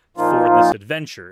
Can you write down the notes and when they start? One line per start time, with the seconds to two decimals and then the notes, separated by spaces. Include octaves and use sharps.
0.17 A#2 F3 A#3 D#4 F4
0.49 A#2 F3 A#3 D#4